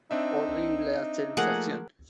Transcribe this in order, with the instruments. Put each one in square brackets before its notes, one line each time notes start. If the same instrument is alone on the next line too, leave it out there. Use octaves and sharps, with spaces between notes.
[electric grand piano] C4 D4 E5 [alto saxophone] D#4
[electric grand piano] F3 A3 A#3 [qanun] G#4 A#4 F#5